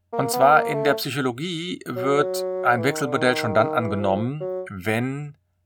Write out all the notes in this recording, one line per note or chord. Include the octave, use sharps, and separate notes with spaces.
A#3
B3
A#3
A3
F#3
E3
D#3
D3
D#3
D#3
E3
F3
F#3